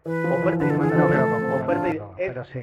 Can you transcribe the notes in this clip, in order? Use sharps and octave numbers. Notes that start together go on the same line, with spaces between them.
E3 B4
F3
E3
D3 B4
A4
E3 G#4
A4
F3
A3
C4
D4 F4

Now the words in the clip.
Oferta y demanda. No lo que ocurra, Oferta y, es sí.